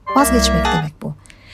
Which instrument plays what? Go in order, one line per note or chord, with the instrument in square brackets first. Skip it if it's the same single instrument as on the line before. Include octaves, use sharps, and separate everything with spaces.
[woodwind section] G3 D5 C6
[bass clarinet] C2 [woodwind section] A#3 [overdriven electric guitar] E5
[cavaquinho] G#4 F#5 A5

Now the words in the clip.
vazgeçmek demek bu.